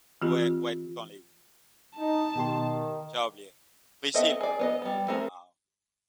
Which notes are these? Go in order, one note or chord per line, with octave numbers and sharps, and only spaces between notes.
E3 C4 F4 G4
D#4 A5
B2 D#3 G4 C6
B3 C4 A4 D#5 E5
G#4 D5
B3 C#5 D#5
G3 B3
A3 C4 G#4 A#4